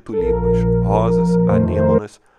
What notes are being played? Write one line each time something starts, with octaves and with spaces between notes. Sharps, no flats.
A4
A#1 A#2 F3 A#4
F2 D#3 A3 C5
C5
A#4